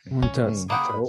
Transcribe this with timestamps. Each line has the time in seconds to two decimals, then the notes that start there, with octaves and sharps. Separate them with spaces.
0.22 C#3 C#4
0.70 A#3 F#5 G5 B5 D#6